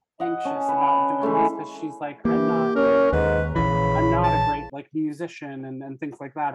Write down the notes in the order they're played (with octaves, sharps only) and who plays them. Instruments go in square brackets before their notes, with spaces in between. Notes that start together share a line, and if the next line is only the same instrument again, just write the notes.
[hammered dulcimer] D#5 F#5
C#4 A5
B4
E3 G#3 A3 C#4
[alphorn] E3 [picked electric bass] A#3 [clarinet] G4
[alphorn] C#4 [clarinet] A#4
[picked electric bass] D#2 [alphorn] G#2 [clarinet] B4
[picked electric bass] A#1 E3 [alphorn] C#3 [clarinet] B5
[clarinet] A5